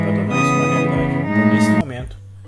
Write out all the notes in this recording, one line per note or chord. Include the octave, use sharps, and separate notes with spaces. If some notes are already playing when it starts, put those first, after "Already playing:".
Already playing: G#2 E3 G#3
C#3 E3 B3 D#6
A2 G#3 D#4